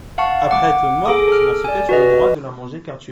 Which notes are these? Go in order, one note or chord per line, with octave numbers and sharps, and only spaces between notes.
F5 F#5 A5 C#6
F#5 D6
G#4 A4 D6 D#6
A4 F6
D5 G#5
F#4 B4 D#5